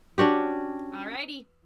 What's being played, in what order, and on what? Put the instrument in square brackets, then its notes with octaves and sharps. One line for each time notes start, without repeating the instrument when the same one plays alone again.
[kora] C#4 D4 F#4 G4